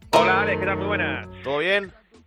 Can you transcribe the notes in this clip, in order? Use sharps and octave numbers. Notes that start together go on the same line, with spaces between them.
F#2 D#3 F#3 A3 C5 E5 A#5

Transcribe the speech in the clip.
Hola Alex, ¿qué tal? Muy buenas. ¿Todo bien?